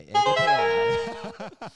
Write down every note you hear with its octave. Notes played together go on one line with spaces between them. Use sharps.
G#4
C5
E5
G#5
A#4